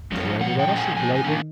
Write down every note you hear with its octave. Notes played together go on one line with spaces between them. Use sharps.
F3 G#3 C#4
A#2 F#5
G5
F3 A3 C#4
G#5
A2 G#5
G#5
A#3 D4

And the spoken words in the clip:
Soll ja eine Überraschung bleiben.